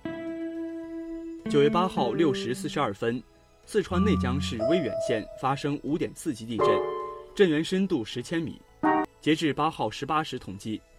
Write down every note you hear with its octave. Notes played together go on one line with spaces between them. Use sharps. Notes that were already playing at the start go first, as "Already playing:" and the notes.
E4
A3
G3
F2 F#3 D6
D#5 E5
F#4 G#4 A4 D5 C6
D#4 G4 F#5 G5 A#5 C#6